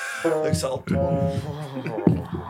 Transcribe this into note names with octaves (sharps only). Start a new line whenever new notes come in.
E3
D#3
C#3